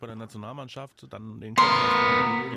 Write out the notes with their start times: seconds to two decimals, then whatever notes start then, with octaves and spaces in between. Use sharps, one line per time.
1.58 B3 A#4 C6